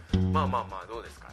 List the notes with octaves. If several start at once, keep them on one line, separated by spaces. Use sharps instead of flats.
F#2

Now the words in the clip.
まあまあまあどうですか？